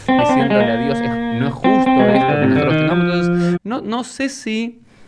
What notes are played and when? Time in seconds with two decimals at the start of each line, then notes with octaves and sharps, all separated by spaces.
0.09 C4
0.19 D4
0.29 C4
0.40 A#3
0.50 G#3
0.60 A#3
1.64 C4
1.86 C4
1.99 G#3
2.09 A#3
2.14 C4
2.21 C3
2.28 D3
2.42 C3
2.56 D3
2.70 D#3
2.91 F3